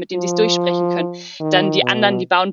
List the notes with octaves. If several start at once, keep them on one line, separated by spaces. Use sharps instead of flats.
F3
D#3
B2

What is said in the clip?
mit dem sie es durchsprechen können. Dann die anderen, die bauen